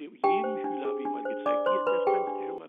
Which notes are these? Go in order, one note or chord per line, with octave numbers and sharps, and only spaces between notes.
D4 G4 G5
C5
D4
G#4
D4
C5
D4 D5 D6
C5 C6
D4 B4 B5
G4 G#4 G5
D4